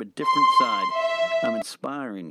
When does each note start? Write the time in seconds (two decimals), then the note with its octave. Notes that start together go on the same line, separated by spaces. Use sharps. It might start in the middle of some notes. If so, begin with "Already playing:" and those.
0.24 C6
0.93 E5